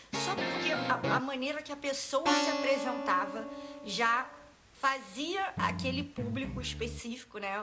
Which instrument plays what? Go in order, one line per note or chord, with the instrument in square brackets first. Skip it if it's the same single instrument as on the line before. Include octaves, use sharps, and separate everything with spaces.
[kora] A3 A#4 [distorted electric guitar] C#4 G#4 [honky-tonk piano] A5
[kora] F3 A#3 D#4 [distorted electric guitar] C4 C#4 [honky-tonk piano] F4 A6
[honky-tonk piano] F4
B2 F5 F6
[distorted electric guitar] C#3 [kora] E3 G#3 [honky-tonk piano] C#5 F#6
[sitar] C#4 D4
[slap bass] F#2 F3 G3 D4
G#2 B2 A3
B1 B2 D3 G3
D2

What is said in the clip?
Só porque a, a maneira que a pessoa se apresentava já fazia aquele público específico, né?